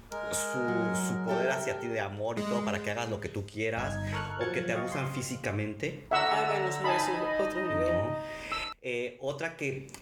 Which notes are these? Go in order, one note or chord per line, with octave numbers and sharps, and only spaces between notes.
G#3 A#4
F#3
G4 A4 A#4 E5
G#3
G1 D#4 G#6
A4 A#4 C#6 F6 F#6
F3 F#3 G#6 A6 C#7
G4 D#5 F5 C#6
C6
D3 E5 F#5 A#5 E6
D#4 D#5 G#5 A5 B5
E6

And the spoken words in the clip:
su, su poder hacia ti de amor y todo para que hagas lo que tú quieras, o que te abusan físicamente. Ah, bueno, eso ya es otro nivel. No. Eh, otra que